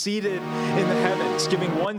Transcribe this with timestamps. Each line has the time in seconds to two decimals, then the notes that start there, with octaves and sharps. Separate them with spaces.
0.16 D#3 G3 A#3 D#4 F#4
1.35 D#2 C#3 F3 A3 C4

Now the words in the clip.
seated in the heavens, giving one